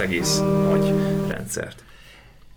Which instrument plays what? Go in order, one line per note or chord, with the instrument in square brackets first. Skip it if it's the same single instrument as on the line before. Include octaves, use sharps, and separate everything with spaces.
[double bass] D#3 G3